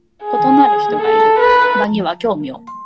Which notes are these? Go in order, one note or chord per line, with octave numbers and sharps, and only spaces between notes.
G#4
A4
B4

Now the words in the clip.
異なる人がいる。場には興味を。